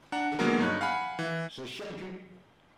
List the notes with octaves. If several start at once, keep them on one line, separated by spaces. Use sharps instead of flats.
D4 F#5 A#5
D3 F#3 G#3 A#3 B3 A#4
G2 D#4 C#5 F#6
F5 F#5 G#5 B5
E3